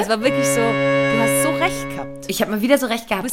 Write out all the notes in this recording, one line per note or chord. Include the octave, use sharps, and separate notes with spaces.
C#3 C#5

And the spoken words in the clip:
Es war wirklich so, du hast so recht gehabt. Ich habe mal wieder so recht gehabt.